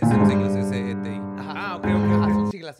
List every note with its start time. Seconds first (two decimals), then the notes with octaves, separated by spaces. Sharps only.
0.02 A#2
0.11 G#2
0.20 G2
1.84 G#2
2.03 G#2
2.24 G#2